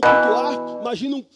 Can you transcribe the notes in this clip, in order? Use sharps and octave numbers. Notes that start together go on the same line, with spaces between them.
B2 E3